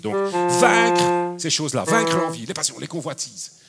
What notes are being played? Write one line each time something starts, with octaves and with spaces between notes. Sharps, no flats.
G3
F3
E3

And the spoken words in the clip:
Donc, vaincre ces choses-là, vaincre l'envie, les passions, les convoitises,